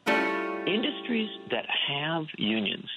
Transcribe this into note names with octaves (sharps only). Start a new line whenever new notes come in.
G3 A3 C#4 E4 F4